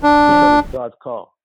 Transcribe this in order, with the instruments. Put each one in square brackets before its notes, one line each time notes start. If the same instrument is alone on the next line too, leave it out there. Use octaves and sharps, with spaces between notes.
[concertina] D4